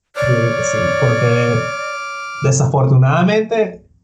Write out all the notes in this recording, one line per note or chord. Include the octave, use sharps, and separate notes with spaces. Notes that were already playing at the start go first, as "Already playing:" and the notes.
C#5 D5 D6 F6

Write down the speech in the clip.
Yo digo que sí, porque desafortunadamente